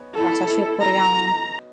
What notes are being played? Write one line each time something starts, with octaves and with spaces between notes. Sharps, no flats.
E4 A4
A#5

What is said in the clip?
rasa syukur yang